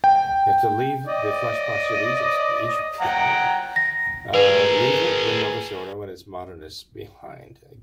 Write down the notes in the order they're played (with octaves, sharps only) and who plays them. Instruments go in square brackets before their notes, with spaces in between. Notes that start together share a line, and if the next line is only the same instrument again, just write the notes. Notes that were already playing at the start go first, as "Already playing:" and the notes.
[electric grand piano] G5
[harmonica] D5 D#5
F#5 G5 A#5
[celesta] A#6
[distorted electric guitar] G#4 A#4 [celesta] B4